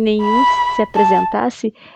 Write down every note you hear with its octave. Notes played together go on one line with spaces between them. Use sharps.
B5
A5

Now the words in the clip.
nenhum se apresentasse,